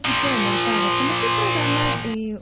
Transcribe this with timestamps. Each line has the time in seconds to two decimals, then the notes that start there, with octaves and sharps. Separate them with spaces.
0.05 A#2 F3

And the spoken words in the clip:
tipo de mercado. ¿Cómo qué programas, eh,